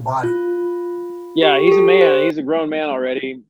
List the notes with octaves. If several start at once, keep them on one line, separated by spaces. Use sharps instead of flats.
F4
G4
G4
A4
C5